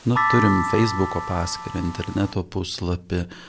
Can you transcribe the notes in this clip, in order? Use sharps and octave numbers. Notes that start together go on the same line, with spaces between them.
A5 B5 D6 E6 A6 B6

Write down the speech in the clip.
Nu, turim Facebook'o paskyrą, interneto puslapį,